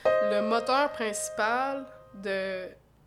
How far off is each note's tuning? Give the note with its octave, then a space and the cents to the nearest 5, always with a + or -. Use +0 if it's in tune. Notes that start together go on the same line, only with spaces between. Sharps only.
C5 +0 D#5 +0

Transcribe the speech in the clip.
le moteur principal de